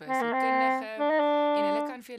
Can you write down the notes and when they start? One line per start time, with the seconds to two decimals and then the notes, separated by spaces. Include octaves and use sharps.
0.08 C4
0.21 A#3
0.33 C4
0.99 D4
1.10 D#4
1.19 D4